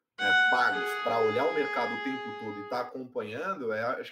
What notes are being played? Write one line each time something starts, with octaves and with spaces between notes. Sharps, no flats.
F#5
G#4